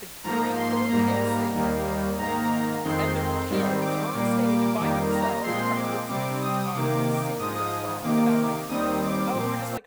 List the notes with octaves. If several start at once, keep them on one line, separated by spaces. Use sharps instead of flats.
G#2 F3 A#3 A#5
C6
G#2 G3 A#3 A#5
D#2 D#3 G3 A#3
G#2 D#3 A#3 A#5
F2 D#3 G#3 C4 C6
G#2 D#3 G3 C4
D6
A#2 G3 A#3
D6
F2 D#3 G3 A#3
A#5
A#2 F3 G#3 C4 C6
D6
C3 G3 C4 D6
D#6
C3 D#3 A#3 D6
G#2 F3 G#3 D#6
C3 D#3 A#3 D6
D#2 D#3 G3 C4 D#6
D6
A#2 F3 C4